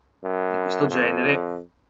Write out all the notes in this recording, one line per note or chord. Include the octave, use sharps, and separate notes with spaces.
F#2
F2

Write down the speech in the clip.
di questo genere,